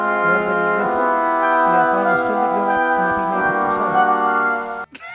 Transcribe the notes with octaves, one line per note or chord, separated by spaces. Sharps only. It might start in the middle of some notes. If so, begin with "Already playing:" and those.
Already playing: G#3 C4 F4
F5
B3 E4 G4
G5
F#5
B3 E4 G4 F5
F#5
G5
G3 A#3 D4 F#4 G5
F#5
F5